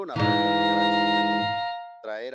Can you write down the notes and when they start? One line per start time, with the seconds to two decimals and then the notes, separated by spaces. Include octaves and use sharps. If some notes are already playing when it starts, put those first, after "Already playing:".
0.16 G#2 E3 F5 A#5